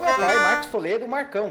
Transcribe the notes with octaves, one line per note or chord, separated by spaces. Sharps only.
C4
G3
D4